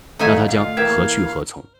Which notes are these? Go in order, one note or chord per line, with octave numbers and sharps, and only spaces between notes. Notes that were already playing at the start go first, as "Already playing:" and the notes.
F2 D#3 A3 D#4 E5 F5 G#5
D2 G#2 F4 F5
E3 A#3 G4 A#4 E5 G#6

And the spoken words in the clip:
那他将何去何从？